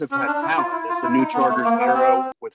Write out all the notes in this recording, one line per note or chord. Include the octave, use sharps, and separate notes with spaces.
C#4
D4
E4
F4
E4
F4
E4
D#4
B3
A3
A#3
B3
C4